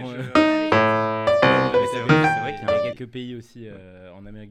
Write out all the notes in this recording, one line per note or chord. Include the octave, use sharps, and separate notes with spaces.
D#4
A2
D5
C2
B4
D#3
G5
D5